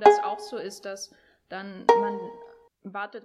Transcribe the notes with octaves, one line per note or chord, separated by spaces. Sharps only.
G#4
A#4